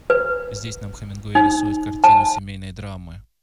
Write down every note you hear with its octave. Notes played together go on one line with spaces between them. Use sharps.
B4
D#4
A5